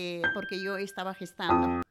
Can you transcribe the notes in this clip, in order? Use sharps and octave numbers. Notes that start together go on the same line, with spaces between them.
G6
F2 D#6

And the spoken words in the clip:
porque yo estaba gestando.